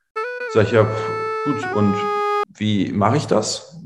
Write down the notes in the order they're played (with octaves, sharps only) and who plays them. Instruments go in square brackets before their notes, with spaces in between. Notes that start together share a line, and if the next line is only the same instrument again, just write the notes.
[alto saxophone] A4
B4
B4
A4
B4
A4
F#4
G#4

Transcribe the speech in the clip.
Sag ich, ja, gut, und wie mache ich das?